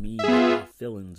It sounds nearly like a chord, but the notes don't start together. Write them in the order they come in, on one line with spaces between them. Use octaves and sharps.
E5 G#4 B3 F4